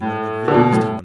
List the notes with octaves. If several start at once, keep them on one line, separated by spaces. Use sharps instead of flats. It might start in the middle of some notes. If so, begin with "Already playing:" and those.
Already playing: A2
D3
B2
A2